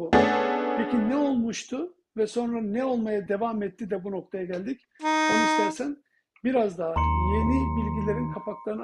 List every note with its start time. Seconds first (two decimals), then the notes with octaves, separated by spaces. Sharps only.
0.13 A3 B3 C#4 D4 G#4 A4
5.02 D#4
6.96 D#2 A#5 C6 C#7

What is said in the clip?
bu. Peki ne olmuştu ve sonra ne olmaya devam etti de bu noktaya geldik? Onu istersen biraz daha yeni bilgilerin kapaklarını